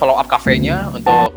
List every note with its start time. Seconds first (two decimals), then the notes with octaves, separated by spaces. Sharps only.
0.46 D2 C#3 F#3 B3
1.06 F3 B3 F#5 A5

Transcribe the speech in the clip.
follow up kafenya, untuk